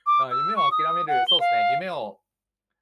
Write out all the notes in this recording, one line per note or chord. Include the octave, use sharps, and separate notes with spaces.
D6
E6
C#6
D#6
F#5
G7
F5